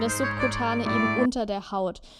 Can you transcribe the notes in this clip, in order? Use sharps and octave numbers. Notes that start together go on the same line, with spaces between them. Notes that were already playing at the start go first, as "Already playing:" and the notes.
Already playing: G#2
C5
C#5
D5
D5
A2 D5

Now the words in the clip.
das Subkutane eben unter der Haut.